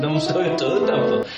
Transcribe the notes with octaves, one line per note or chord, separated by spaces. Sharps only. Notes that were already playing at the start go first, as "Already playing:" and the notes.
Already playing: D#4 D#5
E4 E5
F#4 F#5
F#4 F#5
E4 E5
C4 C5
B3 B4
A3 A4
F#4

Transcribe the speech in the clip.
De står ju inte utanför.